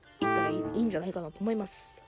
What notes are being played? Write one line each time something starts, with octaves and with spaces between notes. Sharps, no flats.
A2 G4
A3 D#4
D#2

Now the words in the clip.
いったらいいんじゃないかなと思います。